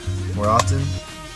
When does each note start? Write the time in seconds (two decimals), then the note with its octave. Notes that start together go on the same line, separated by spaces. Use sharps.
0.06 F#2
0.69 F#2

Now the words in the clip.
more often